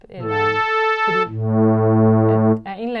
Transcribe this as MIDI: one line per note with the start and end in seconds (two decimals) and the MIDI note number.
0.22 1.22 69
1.28 2.52 45